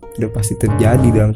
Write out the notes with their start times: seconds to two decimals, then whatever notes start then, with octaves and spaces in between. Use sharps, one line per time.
0.03 A#4
0.67 F#2 C#3 G#3 D4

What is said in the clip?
udah pasti terjadi dalam